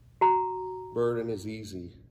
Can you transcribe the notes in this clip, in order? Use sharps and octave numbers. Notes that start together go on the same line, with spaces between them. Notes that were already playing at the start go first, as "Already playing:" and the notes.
F#4 A#5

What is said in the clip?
burden is easy